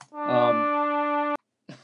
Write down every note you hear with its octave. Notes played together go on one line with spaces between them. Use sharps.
D4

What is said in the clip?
Um,